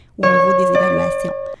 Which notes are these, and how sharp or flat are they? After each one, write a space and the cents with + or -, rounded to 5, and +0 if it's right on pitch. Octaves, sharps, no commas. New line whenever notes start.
C#5 -20
D5 +25